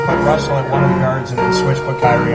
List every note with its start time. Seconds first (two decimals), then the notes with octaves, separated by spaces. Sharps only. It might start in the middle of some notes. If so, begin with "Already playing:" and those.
Already playing: A#4
0.09 C#2 C#3 F3
0.73 F#1 F#2 C#3 F3
1.38 B1 B2 A#4
2.02 G#1 F#2 D#3 A#4